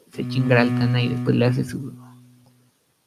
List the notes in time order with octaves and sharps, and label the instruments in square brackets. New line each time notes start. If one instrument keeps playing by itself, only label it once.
[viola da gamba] B2